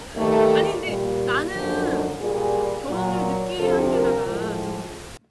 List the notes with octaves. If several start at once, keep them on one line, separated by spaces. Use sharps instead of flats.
D#2 D#3 G3 A3
A#2 G3
F#2 D3 F3 A#3
D#4
A#2 G3 G#4
A#2 F#3
D2 C3 F3 A4
A#4
A2 F3 G#3